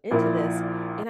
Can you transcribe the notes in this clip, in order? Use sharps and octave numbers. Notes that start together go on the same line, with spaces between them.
A#1 A#2 A#3 E4 A#4